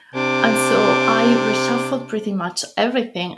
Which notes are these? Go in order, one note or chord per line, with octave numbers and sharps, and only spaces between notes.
C3 D4 D6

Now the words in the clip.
and so I reshuffled pretty much everything.